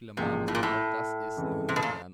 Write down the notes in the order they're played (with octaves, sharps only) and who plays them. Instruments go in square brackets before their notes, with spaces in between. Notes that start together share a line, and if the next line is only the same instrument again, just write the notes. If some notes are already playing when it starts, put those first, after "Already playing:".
[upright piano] A1 G#2 F3 A#3 [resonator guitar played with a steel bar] C3
[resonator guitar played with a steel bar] A2
A#2
A2
[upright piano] F2 C#3 E3
[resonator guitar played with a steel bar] C3
B2
A#2